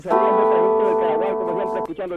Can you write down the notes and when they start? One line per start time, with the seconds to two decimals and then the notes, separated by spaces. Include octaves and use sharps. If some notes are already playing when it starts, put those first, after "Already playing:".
0.10 A3 B3 G4